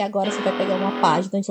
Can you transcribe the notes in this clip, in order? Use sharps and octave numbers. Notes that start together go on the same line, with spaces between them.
B2 G#3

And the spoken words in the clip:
agora você vai pegar uma página de